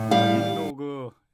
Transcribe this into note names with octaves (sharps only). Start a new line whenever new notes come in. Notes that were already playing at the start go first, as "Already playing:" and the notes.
Already playing: A2
G3 F5